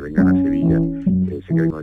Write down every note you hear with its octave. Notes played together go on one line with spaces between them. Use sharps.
F#2 C#4
E3
F#2
E3